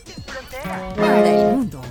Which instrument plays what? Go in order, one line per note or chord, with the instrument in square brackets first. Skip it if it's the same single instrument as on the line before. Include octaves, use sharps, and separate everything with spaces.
[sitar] F#3
[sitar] F2 F4 D#5 [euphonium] G#3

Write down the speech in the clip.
Sin frontera. Para el mundo.